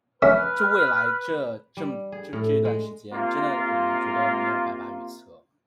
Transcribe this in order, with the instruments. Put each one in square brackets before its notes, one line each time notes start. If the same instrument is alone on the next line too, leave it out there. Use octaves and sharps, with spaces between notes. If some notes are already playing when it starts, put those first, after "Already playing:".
[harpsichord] C#4 A#4 E5 [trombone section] B4 [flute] F6
[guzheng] G3
G#4
A2
G#3
[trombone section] C3 A#3 F4